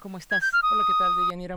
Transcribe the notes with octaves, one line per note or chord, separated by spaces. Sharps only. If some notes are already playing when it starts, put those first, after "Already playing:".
G#6
G6
F6
D#6